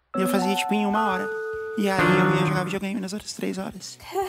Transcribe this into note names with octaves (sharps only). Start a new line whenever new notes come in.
B3 C#5 E6
F#5 A5
A4 D#6 F#6
D#3 F3 F#3 D4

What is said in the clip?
E eu fazia, tipo, em uma hora. E aí eu ia jogar videogame nas outras três horas.